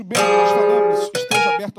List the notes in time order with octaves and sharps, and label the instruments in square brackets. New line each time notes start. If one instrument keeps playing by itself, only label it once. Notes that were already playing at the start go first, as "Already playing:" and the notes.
[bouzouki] F3 G3 G#4
B4
A#4 G#5